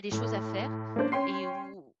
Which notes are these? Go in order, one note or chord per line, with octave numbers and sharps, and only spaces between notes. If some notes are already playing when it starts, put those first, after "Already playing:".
A2
A#3 C#4 D4 C5
C#4 G5 C6 C7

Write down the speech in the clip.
des choses à faire et où,